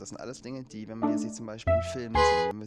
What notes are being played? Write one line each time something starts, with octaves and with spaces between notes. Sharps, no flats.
A3 D4 D#4
F2 E5
D2 G#4 B4 G#5 C6